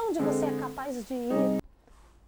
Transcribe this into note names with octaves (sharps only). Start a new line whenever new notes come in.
D3 G#3 C4
C3 G3 C4 D#4 G#4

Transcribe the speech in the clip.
onde você é capaz de ir